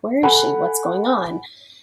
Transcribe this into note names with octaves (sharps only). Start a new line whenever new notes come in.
A4 F#5 G#5 B5